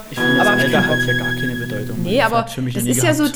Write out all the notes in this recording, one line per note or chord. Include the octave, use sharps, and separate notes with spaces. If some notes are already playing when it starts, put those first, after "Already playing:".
B2 E3 B3 G#6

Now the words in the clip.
Ich finde, das aber Alter hat ja gar keine Bedeutung. Nee, Das aber das nie ist ja so gehabt.